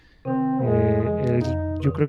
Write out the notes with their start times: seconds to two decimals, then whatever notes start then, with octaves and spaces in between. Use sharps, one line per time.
0.25 C3 D#3 C4
0.64 F2 G#3
1.03 C3 D#3 G#3
1.41 F2 D#4
1.80 C3 D#3